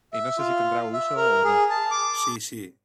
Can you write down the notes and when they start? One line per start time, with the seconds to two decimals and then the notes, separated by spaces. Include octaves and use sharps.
0.13 E5
0.38 F4
0.94 E5
1.17 A#4
1.45 G#4
1.70 A5
1.91 D6